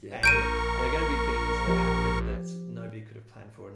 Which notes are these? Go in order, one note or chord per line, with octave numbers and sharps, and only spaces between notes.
A#1 A#4 C#6 G6 D7 D#7
F3 G4